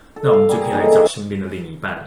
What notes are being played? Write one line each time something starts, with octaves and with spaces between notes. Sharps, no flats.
A4
F5
G3 A#3 G#4
E3 D#4 G#4 A4
G#4 E5